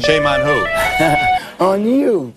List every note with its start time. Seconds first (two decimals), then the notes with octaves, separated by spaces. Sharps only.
0.04 D5
0.24 D5
0.45 D5
0.65 E5
0.85 F#5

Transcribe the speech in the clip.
Shame on who? On you.